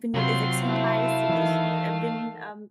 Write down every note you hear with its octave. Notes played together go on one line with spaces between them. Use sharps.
C3 F#3 C4 F4 C6
A3 E4 F5
D#3 E3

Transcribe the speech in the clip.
bin jetzt 36. Ich äh, bin, ähm,